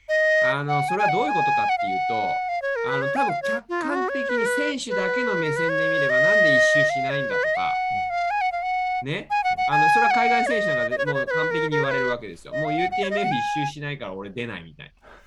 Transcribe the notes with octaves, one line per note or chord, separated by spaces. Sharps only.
D#5
F#5
G#5
G#5
F#5
G#5
F#5
F5
F#5
F5
C#5
A#4
B4
C#5
G#5
F5
C#5
F4
D#4
F4
F#4
C#5
B4
A#4
B4
B4
A#4
B4
C#5
D#5
F5
C#5
B4
D#5
F#5
F5
G#5
F#5
F5
F#5
G#5
F#5
F#5
G#5
F#5
C#5
D#5
D#5
C#5
B4
C#5
C#5
B4
A#4
A#4
C#5
B4
D#5
F5
F#5
F#5
C#5
D#5
F5
F#5
G#5